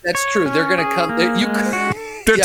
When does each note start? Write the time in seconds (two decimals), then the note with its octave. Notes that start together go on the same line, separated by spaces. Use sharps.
0.15 C#5
0.46 C#4
0.78 G#4
1.09 A#3
1.41 G#3
1.73 F#4